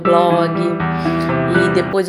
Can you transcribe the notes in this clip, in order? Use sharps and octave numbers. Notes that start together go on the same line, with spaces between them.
G3 E6
E3
G3
E2
E3
C3
G3 F#6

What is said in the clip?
blog e depois